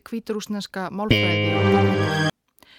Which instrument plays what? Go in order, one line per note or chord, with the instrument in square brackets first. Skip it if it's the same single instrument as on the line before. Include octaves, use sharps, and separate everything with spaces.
[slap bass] G#2
[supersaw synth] G2 G4
D#3 G6 G#6